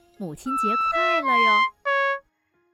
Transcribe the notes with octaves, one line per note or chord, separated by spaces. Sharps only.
E6
E5
C6
C#5